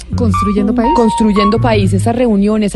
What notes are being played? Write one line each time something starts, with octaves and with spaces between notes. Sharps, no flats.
F#2
D6
B3
A#5
C#6
A#2
G#2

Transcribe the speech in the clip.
Construyendo país. Construyendo país, esas reuniones